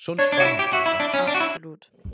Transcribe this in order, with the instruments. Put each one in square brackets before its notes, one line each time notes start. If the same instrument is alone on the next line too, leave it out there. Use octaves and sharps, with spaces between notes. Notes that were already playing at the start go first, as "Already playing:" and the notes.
[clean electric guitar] D4 [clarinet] C#5
[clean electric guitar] D4
[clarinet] C#5
[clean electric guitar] F#4
E4
G4
[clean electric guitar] F#4 [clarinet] E5
[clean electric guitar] E4
D4
C#4
D4
F#4
E4